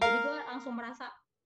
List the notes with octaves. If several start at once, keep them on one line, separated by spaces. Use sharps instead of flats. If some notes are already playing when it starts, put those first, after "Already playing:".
A#4 F5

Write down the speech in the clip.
Jadi gue langsung merasa